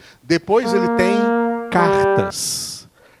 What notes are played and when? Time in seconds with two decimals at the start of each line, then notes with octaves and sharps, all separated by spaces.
0.64 A#3
1.78 G3